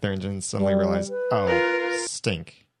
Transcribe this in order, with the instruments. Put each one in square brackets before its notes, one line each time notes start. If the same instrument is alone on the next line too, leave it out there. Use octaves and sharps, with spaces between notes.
[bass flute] G3
B4
[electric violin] F4 A#4